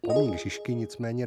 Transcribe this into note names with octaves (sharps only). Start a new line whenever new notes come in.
F4
D#5
G#4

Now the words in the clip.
pomník Žižky, nicméně